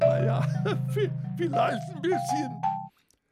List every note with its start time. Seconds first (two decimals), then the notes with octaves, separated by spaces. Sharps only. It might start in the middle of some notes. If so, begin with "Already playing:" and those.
0.01 C3 D5 E5
0.20 C3
0.36 D#3
0.55 F#3
0.72 C3
0.89 C3
1.06 D#3
1.25 F#3
1.42 C3
1.53 F5
1.59 C3 E5 F#5
1.76 D#3
1.94 F#3
2.11 C3 F5 G5
2.29 C3 F#5 G#5
2.47 E3
2.63 G3 G5 A5